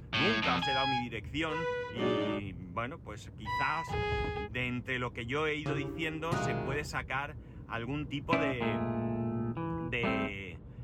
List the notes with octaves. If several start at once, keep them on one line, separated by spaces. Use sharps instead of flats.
A2
F2
G#5
B4
F#3 G#3 D4 D#4 F#4 D5
B5
G#4
C#3 D4 E4 G4
E1 B1 C3 D#3 G#3 F4 D#6 F#6
A3 C#4 D#4 C5 D5 E5
A#2 G#3 A3
E3
G3 A3 A#3 C4